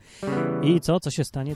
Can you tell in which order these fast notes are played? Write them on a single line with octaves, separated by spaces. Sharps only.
G3 C#3 B3 E3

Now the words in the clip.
I co? Co się stanie?